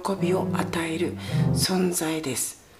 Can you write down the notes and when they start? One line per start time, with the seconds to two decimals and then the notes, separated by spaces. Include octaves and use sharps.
0.16 G#2 E3 F#3
0.73 G2
1.29 E2 C3 D#3 F3